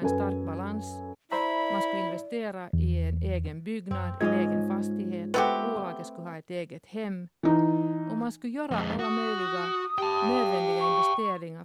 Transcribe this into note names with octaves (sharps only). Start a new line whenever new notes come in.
F#2 A4 B4 G#5
E4 C5 D5 E5 A#5 B5
E2
F#2 C4
G#2 G#3 C#4 F4 D#5 G#6
A3 B3 C4 F#4 G4 B4
E3 D#4
F2 G#3
F#4 D#6
G4 G5 A5
C#6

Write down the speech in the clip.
en stark balans. Man skulle investera i en egen byggnad, en egen fastighet. Bolaget skulle ha ett eget hem. Och man skulle göra alla möjliga nödvändiga investeringar